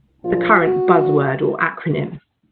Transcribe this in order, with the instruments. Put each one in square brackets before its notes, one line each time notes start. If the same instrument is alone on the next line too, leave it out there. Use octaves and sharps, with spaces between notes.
[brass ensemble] A#1 A#2 F3 F4
F#4
D2 D3 F3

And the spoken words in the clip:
the current buzzword or acronym.